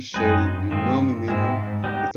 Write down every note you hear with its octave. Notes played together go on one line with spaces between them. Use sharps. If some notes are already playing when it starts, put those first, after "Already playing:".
F#2 G#3 C4 D#4 G#4 B4
G2 D#3 G#3 C4 F4
G#2 G#3 C4 E4
G3 B3 D#4 G4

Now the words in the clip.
של למנוע ממנו את